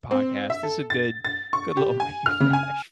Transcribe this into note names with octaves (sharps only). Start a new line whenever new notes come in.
C4
E5
A4
A6
A6
C#6
G4
G#5
F6
C#3
G#5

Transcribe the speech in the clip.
podcast. This is a good good little refresh